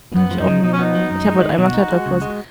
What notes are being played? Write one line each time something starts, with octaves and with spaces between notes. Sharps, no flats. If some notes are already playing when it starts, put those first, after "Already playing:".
F#2 B3
F3
D#4
C#3
B2 D#4
C#4
B3 D#4
F#3
F#2
G#3
D#3
B2 F#4
D#4
G#3
C#2
G#3